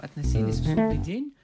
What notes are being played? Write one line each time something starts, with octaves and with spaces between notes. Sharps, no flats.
B1
A2
E1
D#3
A3
F#1